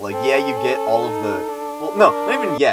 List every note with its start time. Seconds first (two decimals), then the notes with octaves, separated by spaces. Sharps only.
0.11 C4 A4
0.57 C#4
1.02 D#4
1.48 D4
1.95 A#4
2.32 A#4
2.40 A4